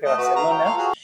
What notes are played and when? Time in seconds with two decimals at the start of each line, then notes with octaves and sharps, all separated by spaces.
0.05 A3 D#5
0.18 F#4 B4
0.36 F5 A#5
0.51 C#5 G5
0.64 F4 A4 F5
0.78 F#4 G#4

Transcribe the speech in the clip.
que Barcelona.